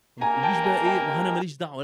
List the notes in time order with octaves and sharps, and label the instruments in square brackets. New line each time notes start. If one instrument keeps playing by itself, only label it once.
[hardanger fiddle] A#3 [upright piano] G#5 A#5
[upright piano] G5 A5
G#5 A#5
G5 A5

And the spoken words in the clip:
فما تقوليش بقى إيه ما هو أنا ماليش دعوة.